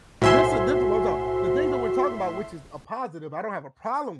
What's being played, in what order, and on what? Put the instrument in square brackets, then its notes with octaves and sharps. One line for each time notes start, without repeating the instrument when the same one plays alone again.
[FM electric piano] B1 C5 G#5 [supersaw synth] A2 E5 C6 [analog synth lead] F#4